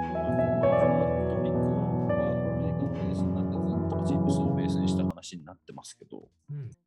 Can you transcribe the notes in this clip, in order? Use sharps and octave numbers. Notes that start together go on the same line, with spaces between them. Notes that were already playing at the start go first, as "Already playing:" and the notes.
Already playing: E2 G#5
F#3
E5
B2
E5
E2
E2 C#5
D5
E2 C#5
E2
F#3
E2
B2
F#3
E2
B2 D5
B2
E2
E2
C#3
F#2
F#2
F#2
E3
F#2
E3
C#3
C#3
C#3
F#2
F#2